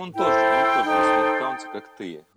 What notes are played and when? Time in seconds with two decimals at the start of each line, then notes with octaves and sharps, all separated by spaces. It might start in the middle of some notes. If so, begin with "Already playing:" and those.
0.16 E4 A4 C5 G5
0.84 D#4 A4 C5